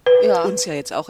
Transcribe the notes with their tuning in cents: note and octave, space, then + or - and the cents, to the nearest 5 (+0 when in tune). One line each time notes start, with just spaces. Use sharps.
B4 +5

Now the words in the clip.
Ja. uns ja jetzt auch